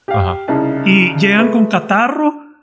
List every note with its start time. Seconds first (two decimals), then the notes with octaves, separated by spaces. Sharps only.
0.08 G4 F5
0.48 C2 C#3 D#4 E4 A5
1.39 G#3 A3 B4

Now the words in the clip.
Ajá. Y llegan con catarro,